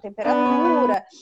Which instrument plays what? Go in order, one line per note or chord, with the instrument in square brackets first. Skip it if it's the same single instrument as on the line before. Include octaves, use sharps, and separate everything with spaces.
[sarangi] B3 [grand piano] D4 D5
[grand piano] C#4 C#5
B3 B4